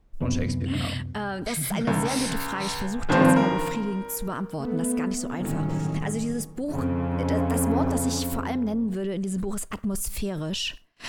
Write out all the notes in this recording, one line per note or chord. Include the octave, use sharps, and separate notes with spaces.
C#2 F#2 C3 B3
C#2
G#1 G2 F3 C4
A#4
A3 B3
G1 C2 A2 D#3 F#3 C#4
F2 C#3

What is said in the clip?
Von Shakespeare, genau. Das ist eine sehr gute Frage. Ich versuche die jetzt mal befriedigend zu beantworten. Das ist gar nicht so einfach. Also dieses Buch das Wort, das ich vor allem nennen würde in diesem Buch, ist atmosphärisch.